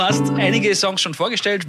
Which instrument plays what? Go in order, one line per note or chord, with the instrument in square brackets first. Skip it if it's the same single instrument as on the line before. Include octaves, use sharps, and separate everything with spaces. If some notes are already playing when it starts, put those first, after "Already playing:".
[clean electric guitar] C#3 G3 B3 D4 A4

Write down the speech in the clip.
hast einige Songs schon vorgestellt.